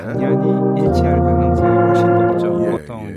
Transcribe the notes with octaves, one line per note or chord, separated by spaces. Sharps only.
C3 D#3 G3
E2 C#3 F3 A#3
A2 F3 A#3 C#4 F4
A#2 F3 G#3